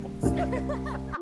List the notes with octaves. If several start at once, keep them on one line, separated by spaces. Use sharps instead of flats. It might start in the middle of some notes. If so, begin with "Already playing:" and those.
Already playing: D#2 C#3 G3
C2 C3 G3 F5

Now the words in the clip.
Como assim?